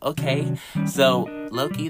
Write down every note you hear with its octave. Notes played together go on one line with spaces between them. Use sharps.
C3 D#3 F#3 C#4 D4 F#4
D#3 G3 C#4
D3 F#3 C#4
D4 A#4 D#5
F4
B2 G3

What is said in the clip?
okay. So Loki,